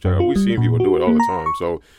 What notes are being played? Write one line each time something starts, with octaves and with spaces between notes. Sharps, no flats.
F#2
F4
G3
A#2
F#4
A#3
A#5
C#6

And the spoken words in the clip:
checkout. We seen people do it all the time, so